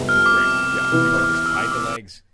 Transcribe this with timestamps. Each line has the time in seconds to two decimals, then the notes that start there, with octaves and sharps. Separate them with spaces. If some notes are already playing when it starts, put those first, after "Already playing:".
Already playing: F2 C3 G3 B3
0.09 F6
0.26 D6
0.92 C3 E3 B3 E4
1.24 D6
1.35 F6
1.46 E6
1.55 D6
1.72 D6